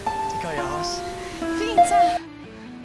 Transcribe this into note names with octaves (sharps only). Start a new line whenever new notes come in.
A5
F4
E4
F5